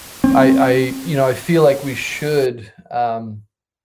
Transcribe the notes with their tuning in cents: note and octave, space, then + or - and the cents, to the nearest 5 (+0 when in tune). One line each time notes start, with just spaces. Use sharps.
C4 +35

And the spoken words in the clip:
I, I, you know, I feel like we should, um,